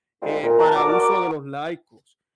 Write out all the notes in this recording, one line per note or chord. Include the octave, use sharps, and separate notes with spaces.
D3 G3 G#3 C4 D#4 F4
A#2
C#2 B2 B4 A5 A#5
A#3 B3 F#4 D6
F#4 A#4 D6